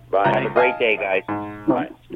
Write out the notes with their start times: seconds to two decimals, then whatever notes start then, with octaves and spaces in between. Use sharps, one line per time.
0.25 C#2 A#5
0.56 D#5 F5 G#5 A5
1.28 G#2